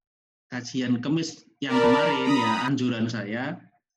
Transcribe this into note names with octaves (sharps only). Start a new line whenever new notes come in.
A#4 D5 A5 B5
A#5 B5 D#6